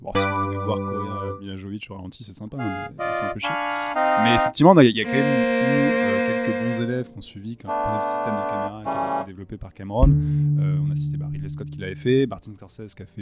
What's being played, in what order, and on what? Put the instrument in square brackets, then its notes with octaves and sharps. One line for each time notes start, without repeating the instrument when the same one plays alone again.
[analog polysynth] G2 B4 D6
[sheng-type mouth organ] G#4 F5
F4 D5 D#5
D4 F5 G#5 B5 C#6 F6
C4 D#4 D#5 F5
[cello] A#3 C5
[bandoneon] A3 B3 D4
C#3 E3 G3 A3 C#4
[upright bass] D#2 D3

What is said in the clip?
Bon, si vous aimez voir courir euh, Mila Jovovich au ralenti, c'est sympa, hein, mais on se fait un peu chier. Mais effectivement, il y, a- quand même eu euh, quelques bons élèves qui ont suivi, qui reprenaient le système de caméra qui avait été développé par Cameron. Euh, on a cité bah, Ridley Scott qui l'avait fait, Martin Scorsese qui a fait